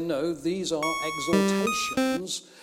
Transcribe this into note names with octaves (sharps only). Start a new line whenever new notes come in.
C#6
G3
D#6
C4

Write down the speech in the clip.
no, these are exhortations